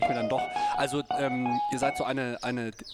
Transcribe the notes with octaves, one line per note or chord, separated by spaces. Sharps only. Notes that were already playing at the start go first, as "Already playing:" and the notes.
F5
D#5
F#5
G#5
F#5
F#5
F#5
G#5
F#5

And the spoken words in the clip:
ich mir dann doch. Also, ähm, ihr seid so eine, eine